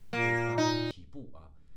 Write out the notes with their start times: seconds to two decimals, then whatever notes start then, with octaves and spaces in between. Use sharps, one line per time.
0.13 A#2 A#3
0.58 D#4